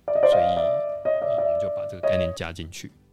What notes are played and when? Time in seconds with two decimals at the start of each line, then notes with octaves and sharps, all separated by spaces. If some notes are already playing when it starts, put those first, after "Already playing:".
0.08 D5
0.15 D#5
0.23 C5 D5
0.32 D#5 F5
0.57 D5 E5
1.05 C#5 D#5
1.22 D5 E5
1.38 D5 E5
2.03 C#5 D#5